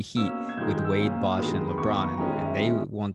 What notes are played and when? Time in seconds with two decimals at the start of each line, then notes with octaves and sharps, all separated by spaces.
0.16 B2 A#3 C#4 E6
0.49 G#6
0.57 G#2 D#3 G#3 G6
0.71 G6
0.85 E6
0.98 A#2 A#3 C#4
1.37 G2 D#3 G#3 B3 B5
1.67 B5
1.78 E2 D#3 A#3 C#6
1.91 B5
2.05 A#5
2.18 G#2 D#3 G#3 C#4 G5
2.31 D#5
2.45 E5
2.59 B2 G#3 C#4